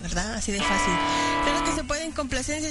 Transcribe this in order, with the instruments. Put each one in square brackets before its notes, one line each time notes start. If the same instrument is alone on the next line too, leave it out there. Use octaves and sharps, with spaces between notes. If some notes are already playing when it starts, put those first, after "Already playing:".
[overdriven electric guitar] D3 E4